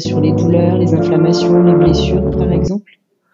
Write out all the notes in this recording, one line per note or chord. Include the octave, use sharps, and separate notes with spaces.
G#2 D#3 F#3 B3
G#2 D#3 F#3 B3
F3 A3 D4 F4
F3 A3 D4 F4
D2 C#3 F#3 A3
D2 C#3 F#3 A3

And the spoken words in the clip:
sur les douleurs, les inflammations, les blessures, par exemple?